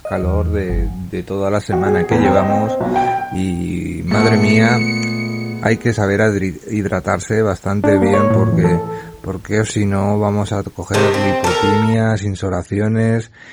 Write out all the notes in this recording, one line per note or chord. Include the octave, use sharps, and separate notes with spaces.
D#5
E2
G1
F#4
G#4
E2
C4
D#5
C4
C5
B1
G5
A#2 G#3 A3 B3 F#5 C#7
D4
A#3
C#5
A2
E3
A4
C3 D#3 A3
C4
A4 A#4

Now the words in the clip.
calor de, de toda la semana que llevamos. Y madre mía, hay que saber hidratarse bastante bien porque porque si no vamos a coger lipotimias, insolaciones